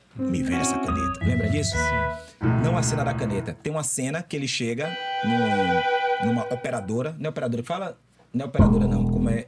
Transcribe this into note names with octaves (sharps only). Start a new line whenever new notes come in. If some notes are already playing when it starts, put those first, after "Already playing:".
C4
C#4 E4 F#4
A1 E2 F#3 C#5 D#6
E2 G2 E3 F3 E5
D#2 A#3 B4 E5
E1 C#2 A2
B4 G5
E1 G#3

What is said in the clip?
Me vende essa caneta. Lembra disso? Sim. Não a cena da caneta. Tem uma cena que ele chega num, numa operadora. Não é operadora que fala? Não é operadora, não. Como é?